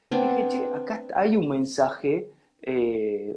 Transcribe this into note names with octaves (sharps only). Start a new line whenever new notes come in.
B3 C4 D4